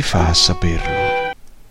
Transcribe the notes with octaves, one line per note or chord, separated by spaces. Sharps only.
F#4
B4 G5